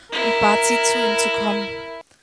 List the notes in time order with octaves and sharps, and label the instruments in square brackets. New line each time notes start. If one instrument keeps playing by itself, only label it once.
[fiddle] E4 [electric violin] A#4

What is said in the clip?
und bat sie, zu ihm zu kommen.